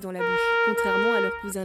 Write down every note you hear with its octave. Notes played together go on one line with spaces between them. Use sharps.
A#4
A#4